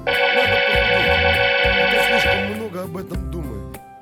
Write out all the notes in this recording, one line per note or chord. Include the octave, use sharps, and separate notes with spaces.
B4 C#5 F#5 G5 A5